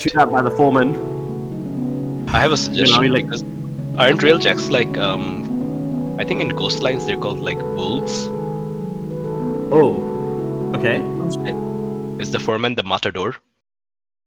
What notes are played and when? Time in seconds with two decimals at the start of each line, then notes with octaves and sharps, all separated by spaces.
0.10 B4
0.14 B2 A4
0.30 B4
0.37 A3
0.45 A4
0.60 E3 G#4
0.75 F#4
0.84 C#3
0.91 E4
1.06 C#3
1.29 A3
1.51 F#3 D#4
1.66 C#4
1.74 C#3 B3
1.82 C#4
1.97 C#3
2.20 A3
2.36 C#4
2.42 G#3 D#4
2.57 C#4
2.65 G#3
2.72 C#4
2.87 D#3
3.11 D#3
3.34 E3
3.56 C#3
3.78 C#3 C#4
3.94 D#4
4.02 G#3
4.08 F#4
4.24 A3 F#4
4.36 E4
4.47 A3 E4
4.58 D#4
4.69 D#3 C#4
4.80 D#4
4.91 D#3 C#4
5.15 A3
5.38 A3
5.49 B3
5.61 D#3 C#4
5.75 C#4
5.83 D#3
5.91 B3
6.07 F#3 C#4
6.22 B4
6.29 D#3
6.36 B4
6.51 D#3 A4
6.67 G#4
6.74 A3
6.82 F#4
6.91 G#4
6.97 E3 F#4
7.20 C#3
7.43 C#3 A4
7.57 B4
7.66 G#3
7.73 A4
7.88 G#3 G#4
8.03 B4
8.10 G#3
8.18 A4
8.33 D#3 G#4
8.56 D#3
8.79 F#3
9.02 D#3
9.11 B4
9.24 D#3 A4
9.40 B3
9.48 A3
9.54 C#4
9.69 G#3 G#4
9.86 F#4
9.93 G#3 B4
10.00 A4
10.15 C#3 F#4
10.38 C#3 E4
10.60 G#3 F#4
10.72 E4
10.82 G#3 F#4
11.06 C#3
11.16 E4
11.28 C#3 F#4
11.40 G#4
11.52 G#3 A4
11.74 G#3
11.97 C#3
12.20 C#3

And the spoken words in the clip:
chewed out by the foreman. I have a suggestion like- aren't Okay. railjacks like um I think in ghost lines they're called like bulls. Oh, okay. Is the foreman the matador?